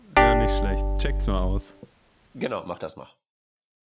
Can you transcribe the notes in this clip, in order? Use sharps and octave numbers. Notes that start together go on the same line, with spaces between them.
G1 D4 G4